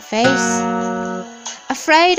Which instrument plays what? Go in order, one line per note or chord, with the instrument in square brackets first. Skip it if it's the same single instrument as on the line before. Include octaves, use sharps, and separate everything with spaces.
[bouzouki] F#3 [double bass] A#3